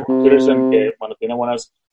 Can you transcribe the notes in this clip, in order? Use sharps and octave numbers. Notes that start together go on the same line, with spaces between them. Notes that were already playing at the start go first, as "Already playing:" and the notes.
C3